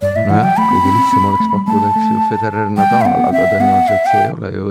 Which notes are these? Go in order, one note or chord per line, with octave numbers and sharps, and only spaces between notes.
G2 D5
A2 E5
E3 F#5
F#3 G5
A3 B5
B3
C4
C4
C4
A3
G3
A3 A5
A3
G3 G5
A3
E5
B3 F#5
B3
C4 E5
B3 F#5
E5
G5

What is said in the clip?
nojah, kõige lihtsam oleks pakkuda, eks ju, Federer Nadal, aga tõenäoliselt see ei ole ju